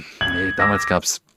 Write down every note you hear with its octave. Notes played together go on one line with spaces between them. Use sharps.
G#6 F#7
D6 E6 A#6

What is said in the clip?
nee, damals gab es